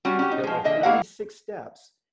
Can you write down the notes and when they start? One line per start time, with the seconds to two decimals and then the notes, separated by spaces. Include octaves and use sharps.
0.05 G3 C#4 F#4
0.19 C#4 G4
0.32 D#4
0.44 F3 G#3
0.64 A#2 D3 D#5 E5
0.83 A#3 B3 E4 C#5 F5 F#5